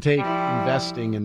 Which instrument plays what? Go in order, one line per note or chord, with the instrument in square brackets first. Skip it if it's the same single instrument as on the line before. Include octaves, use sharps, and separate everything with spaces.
[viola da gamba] F3 E4 [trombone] G3